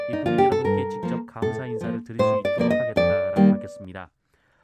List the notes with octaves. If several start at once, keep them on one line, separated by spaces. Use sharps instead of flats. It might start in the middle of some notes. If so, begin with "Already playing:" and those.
Already playing: D5
D#4
F3 A#3 F4
G4
A4
G2 A#4
F3 A#3
A2 A4
F3 A#3
A2 C5
D5
F3 A#3 D5
D#5
F2 D5
D#3 G3 A#3